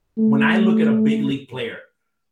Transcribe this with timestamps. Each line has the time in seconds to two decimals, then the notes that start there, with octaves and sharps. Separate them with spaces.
0.18 A3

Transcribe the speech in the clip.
when I look at a big league player,